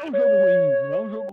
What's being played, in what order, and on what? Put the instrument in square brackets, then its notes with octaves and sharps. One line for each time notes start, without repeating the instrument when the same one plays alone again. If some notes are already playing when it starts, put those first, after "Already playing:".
[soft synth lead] C#5